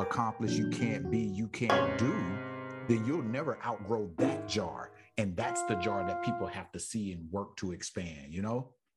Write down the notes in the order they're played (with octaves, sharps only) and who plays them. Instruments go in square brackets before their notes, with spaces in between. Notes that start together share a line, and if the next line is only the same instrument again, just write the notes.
[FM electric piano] A#4 B4 G5 G#5 A#5 D6
A#2 E3 F#3 D4 G6
G1 C#3 G4 G6
D#2 F#4
[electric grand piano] G#2 B4 G#6 [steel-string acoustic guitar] C3 [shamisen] C#4
[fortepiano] G#2 D#3 E4 A#4
[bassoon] F4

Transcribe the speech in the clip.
accomplish, you can't be, you can't do, then you'll never outgrow that jar. And that's the jar that people have to see and work to expand, you know?